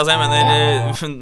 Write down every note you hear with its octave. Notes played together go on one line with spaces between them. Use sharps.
A#2 A5
A5
A5
G#5
G5